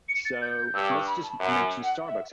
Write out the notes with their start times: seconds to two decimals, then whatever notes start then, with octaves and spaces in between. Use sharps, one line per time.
0.09 C#7
0.25 A6
0.42 G6
0.59 G6
0.74 G2 E6
0.90 C#6
1.07 B5
1.23 A5
1.39 F#2 E5
1.83 F#5
2.06 E5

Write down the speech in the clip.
So let's just mention Starbucks.